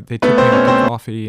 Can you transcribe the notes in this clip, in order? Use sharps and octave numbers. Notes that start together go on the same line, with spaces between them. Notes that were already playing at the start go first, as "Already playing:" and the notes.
A3 B3 B4
C4 C5
B2 C#4 C#5
A3 C4 C5